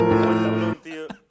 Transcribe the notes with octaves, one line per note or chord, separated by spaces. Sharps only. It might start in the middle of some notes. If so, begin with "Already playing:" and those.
Already playing: A2 F3 A#4
A2